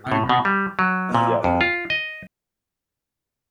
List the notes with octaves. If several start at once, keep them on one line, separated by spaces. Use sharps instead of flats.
A2
B2
G3
F#3
A#2
F2
F4
D#5